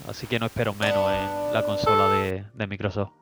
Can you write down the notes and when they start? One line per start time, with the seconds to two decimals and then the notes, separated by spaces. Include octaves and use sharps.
0.82 B3 D4
1.86 A4